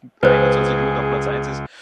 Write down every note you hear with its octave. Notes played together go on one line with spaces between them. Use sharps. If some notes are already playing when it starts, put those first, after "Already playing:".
C#2 G#4 B4 C5